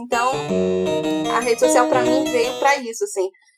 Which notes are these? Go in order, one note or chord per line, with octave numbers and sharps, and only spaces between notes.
G4
D3
F#2
D#3
D#3
A#3
D#6
D#4
B2
D#4
E5
B3